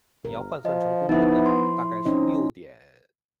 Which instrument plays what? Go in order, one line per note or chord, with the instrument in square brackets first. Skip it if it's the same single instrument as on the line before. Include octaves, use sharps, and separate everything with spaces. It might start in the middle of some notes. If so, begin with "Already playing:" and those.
[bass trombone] G1 [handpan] A#4
[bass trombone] F3 [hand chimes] D#5
[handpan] F3 E4 C5 [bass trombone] B3 [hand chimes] D#4 E5
[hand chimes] C6
[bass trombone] C4 [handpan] C#4 D#4 D#5